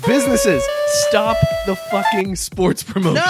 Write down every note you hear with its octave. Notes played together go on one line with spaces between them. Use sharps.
A#4
C#5
D5
E5
F5
A5